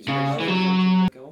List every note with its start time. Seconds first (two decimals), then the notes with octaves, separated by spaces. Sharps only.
0.08 C#3
0.40 E3
0.48 F#3